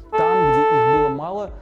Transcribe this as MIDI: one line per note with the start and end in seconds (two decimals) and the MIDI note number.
0.14 1.16 69